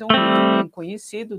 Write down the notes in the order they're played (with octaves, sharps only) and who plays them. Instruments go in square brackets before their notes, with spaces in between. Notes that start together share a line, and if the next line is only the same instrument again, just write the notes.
[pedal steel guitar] A3
C4
G3